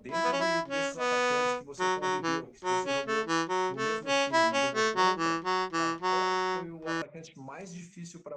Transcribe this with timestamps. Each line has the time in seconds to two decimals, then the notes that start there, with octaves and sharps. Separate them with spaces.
0.12 E4
0.25 B3
0.32 C#4
0.40 E4
0.68 C#4
0.97 B3
1.80 F#3
2.01 F#3
2.22 E3
2.65 F#3
2.85 C#4
3.06 A3
3.27 E3
3.49 F#3
3.76 A3
4.05 C#4
4.33 E4
4.54 C#4
4.75 A3
4.96 F#3
5.17 E3
5.44 F#3
5.73 E3
6.01 F#3
6.85 E3